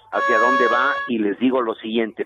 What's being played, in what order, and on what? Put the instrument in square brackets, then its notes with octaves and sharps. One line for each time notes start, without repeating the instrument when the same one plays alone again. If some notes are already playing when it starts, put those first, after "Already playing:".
[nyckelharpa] C#5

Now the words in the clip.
hacia dónde va y les digo lo siguiente.